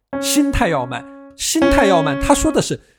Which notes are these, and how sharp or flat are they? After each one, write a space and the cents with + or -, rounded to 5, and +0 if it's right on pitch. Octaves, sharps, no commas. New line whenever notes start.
C#4 -5
C#4 +0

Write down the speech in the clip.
心态要慢。心态要慢，他说的是